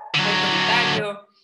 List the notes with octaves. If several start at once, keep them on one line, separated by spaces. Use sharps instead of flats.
D3 F#3